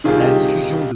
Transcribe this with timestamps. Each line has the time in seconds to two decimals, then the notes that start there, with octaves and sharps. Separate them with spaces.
0.04 C2 C3 D#3 F4 G#4
0.20 D#4 G4